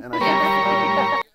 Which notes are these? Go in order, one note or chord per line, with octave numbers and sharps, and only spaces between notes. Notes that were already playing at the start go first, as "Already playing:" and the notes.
B4
G3 A#4 C#5
G3
G3
G3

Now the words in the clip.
and I Yeah. think. Um,